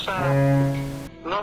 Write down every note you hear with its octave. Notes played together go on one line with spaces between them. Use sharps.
C#3